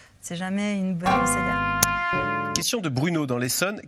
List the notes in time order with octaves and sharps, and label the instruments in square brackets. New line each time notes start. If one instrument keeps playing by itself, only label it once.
[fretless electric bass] G#1 B3 [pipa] C4 G4 C#6 [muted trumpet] F4
[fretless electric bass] G#2 D3 F#3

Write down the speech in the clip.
c'est jamais une bonne conseillère. Question de Bruno dans l'Essonne.